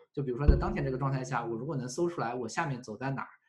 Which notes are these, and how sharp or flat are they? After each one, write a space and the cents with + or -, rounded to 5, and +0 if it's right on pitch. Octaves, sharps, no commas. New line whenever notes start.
D3 +0 F4 +15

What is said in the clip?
就比如说在当前这个状态下，我如果能搜出来我下面走在哪儿。